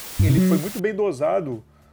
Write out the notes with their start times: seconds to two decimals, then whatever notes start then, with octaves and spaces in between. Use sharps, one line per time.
0.19 G2
0.28 C3
0.37 F#3